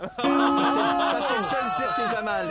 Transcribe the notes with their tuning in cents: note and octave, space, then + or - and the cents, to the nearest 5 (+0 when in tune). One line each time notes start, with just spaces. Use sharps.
C#4 +30 F4 +0